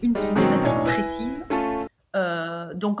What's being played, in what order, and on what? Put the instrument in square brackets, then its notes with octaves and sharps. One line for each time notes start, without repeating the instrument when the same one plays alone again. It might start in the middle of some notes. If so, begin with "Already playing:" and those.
[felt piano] G3 G#3 D#4
B2 D#3 F#3 C4 C#4
E1 A2 D4 D#4 C#5 G#5
E4 B4 G#5 E6 A#6
A3 C#4 F4 A4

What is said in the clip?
une problématique précise, donc